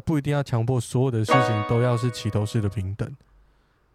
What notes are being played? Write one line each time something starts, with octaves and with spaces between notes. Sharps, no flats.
B3 D#4 C#5 F#5